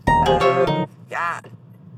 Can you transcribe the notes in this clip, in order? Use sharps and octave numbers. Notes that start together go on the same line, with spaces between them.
E1 D#2 A#5
G4 G#4 C5 G5
C3 F4 C#5 E5
D3 D#3 F#3 D#4